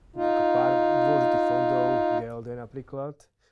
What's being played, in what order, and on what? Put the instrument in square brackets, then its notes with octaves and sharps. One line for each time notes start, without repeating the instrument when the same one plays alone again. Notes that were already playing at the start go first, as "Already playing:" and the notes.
[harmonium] D#4 F4